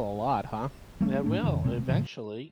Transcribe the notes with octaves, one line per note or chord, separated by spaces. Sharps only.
G3 A3 C4 C#4
A2 A3 D4
F2 C#3 E3
D2 B2 G#3 C4
A2 C#3 F3